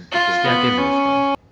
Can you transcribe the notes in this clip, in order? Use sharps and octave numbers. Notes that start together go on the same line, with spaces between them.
F4
B3
C#4